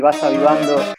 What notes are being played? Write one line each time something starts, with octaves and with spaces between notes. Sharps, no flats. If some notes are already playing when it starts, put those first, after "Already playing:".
D#4
F2
D#2
E5
G3